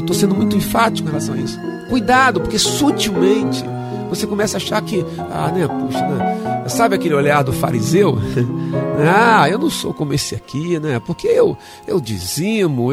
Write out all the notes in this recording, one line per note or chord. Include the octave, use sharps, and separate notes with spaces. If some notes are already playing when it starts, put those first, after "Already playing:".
Already playing: E3
G#3
G#2
G#2
E3
A2 D#4
F3 E4
F4
A#3 E4 F#4
A2 A#4 C5
B4
A2 A#4 C5
B4
F3 G#4 A#4
B2 F#4 G#4
G#3 G4 A4
C4 G#4 A#4
B2
B2
G#3
F2
C#3 F#4 G#4
E3 F4 G4
F2 B4 C#5
F2 F5 G5
C#3 F#5 G#5
C4 F5 G5
F#3 E5 F#5
A3 E5 F#5
B2 E5 F#5
C4 C5 D5
F#3 B4 C#5
C3 B4 C#5
E3
G3
C3
C3
E3
C#3 C#5 D#5
F#3
B3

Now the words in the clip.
estou sendo muito enfático em relação a isso. Cuidado, porque sutilmente você começa a achar que, ah, né, puxa, né? Sabe aquele olhar do fariseu? Ah, eu não sou como esse aqui, né? Porque eu, eu dizimo,